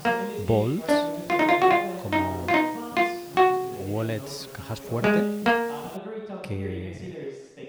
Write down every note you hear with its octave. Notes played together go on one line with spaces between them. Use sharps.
A#3
D4
F4
D#4
F4
F#4
F4
D#4
F4
D#4
F4
F#4
G#3
A#3